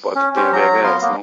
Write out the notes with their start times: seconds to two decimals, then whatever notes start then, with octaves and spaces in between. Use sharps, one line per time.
0.15 C#4
0.36 C#4 G4 C5
0.53 F#3 A#5
0.84 B3 F5 C6
1.02 A#3 B3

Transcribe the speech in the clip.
Potter tem a VHS. Não